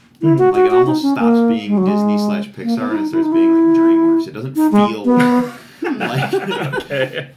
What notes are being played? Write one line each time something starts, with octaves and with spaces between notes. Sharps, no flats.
E4
F#4
F#4
F#4
D#4
C#4
A#3
G#3
F#3
G#3
A#3
B3
E4
D#4
E4
D#4
E4
D#4
G#3
B3